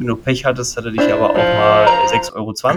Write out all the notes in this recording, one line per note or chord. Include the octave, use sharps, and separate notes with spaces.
D4 E4 C5
F3
A#5